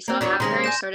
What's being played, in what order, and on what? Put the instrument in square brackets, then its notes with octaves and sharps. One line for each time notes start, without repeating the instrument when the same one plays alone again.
[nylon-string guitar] A#3 C4
[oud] E2 F#3 D4 [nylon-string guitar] A#4 C#5
[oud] C3 G#3 C#4 [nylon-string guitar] D#3 [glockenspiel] C6 A#6
[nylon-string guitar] D5 G#5 [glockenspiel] G6 A#6 E7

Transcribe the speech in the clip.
so i'll have her sort